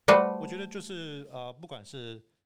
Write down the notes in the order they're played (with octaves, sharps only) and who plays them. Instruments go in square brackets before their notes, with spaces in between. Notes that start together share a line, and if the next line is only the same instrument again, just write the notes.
[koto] G3 A3 F#4 B4 C5